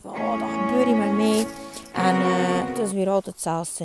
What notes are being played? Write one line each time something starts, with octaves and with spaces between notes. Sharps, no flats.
E2 A2 C#4
C#3 B3 C4 F#4 A#4